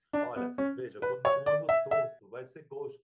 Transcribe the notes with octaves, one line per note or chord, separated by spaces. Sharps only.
D4
B3
C#4
B4
C#5
D5
E5
E5